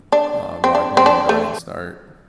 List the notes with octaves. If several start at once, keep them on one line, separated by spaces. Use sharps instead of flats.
D4
C4
D4
C4
D4
A3